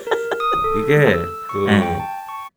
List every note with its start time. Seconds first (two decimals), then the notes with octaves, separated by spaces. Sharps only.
0.07 A#4
0.40 D#6
0.64 A4
1.14 E6
1.49 C#6
1.82 G5
2.00 A5
2.29 C#6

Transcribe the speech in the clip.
이게 그 네.